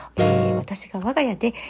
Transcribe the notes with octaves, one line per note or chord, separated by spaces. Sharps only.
G#2 F#3 F#4 A#4 D#5 F5